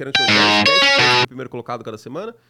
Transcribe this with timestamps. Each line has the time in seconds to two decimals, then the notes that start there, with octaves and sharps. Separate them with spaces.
0.15 G5
0.28 G#2
0.66 C#5
0.82 C#4
0.99 B2